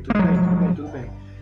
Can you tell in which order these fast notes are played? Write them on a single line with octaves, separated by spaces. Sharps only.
A#3 G#3 F#3 F3